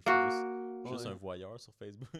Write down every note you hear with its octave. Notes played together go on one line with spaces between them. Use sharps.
A#3 F#4